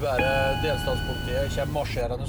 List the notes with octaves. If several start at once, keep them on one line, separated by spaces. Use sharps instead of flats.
D#2 D3 G#5 F#6